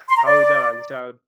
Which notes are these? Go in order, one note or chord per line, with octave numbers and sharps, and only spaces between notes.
C6
A#5
D5